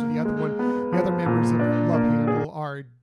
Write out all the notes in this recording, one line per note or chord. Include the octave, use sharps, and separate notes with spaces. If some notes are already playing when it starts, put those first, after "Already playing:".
Already playing: A#3
G#3
B3
F3
A#2
D4
A#3
G#4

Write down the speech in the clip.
The other one, the other members of Love Handle are